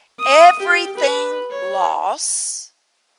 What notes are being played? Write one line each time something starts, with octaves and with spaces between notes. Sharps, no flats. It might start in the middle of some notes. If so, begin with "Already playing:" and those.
D#6
G4
B4
C#5